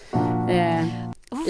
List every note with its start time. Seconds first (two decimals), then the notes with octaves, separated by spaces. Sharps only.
0.13 A#2 F3 A#3 D4 F#4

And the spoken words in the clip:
Eh, Oh,